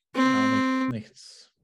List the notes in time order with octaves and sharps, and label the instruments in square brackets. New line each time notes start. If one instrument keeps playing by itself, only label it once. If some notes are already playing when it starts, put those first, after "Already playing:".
[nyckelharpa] C4